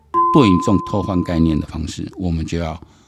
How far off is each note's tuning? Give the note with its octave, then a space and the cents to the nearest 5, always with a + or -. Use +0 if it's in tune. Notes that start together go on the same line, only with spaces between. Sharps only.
F4 -20 C6 -35